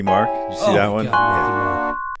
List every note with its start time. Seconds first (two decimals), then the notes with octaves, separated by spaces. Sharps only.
0.06 E4 G4 C#5 G#5
1.13 A#3 D4 F#4 G#5 C6 C#6 F#6